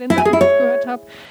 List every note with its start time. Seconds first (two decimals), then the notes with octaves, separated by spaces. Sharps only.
0.10 E4
0.18 G#5
0.25 G#4
0.33 E4
0.41 C#5